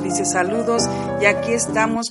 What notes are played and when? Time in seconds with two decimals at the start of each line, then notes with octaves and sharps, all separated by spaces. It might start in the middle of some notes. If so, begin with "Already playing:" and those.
Already playing: G2 D3 F3 G#3
0.10 F5
0.47 E5
0.54 D#5
0.77 E2 C3 E3 G3 D5
1.08 C#5
1.28 C#5
1.37 D5
1.67 G2 D3 G3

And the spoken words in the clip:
Dice saludos y aquí estamos